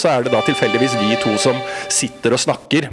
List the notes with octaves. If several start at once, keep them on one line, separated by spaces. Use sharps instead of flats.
G4 D5